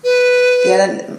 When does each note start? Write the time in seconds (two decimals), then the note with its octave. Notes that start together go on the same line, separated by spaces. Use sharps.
0.04 B4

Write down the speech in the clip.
ja, dann